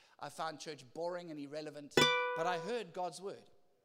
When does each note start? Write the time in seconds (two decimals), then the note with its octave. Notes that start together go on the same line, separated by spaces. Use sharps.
1.97 B4 D6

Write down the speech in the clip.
I found church boring and irrelevant. But I heard God's word.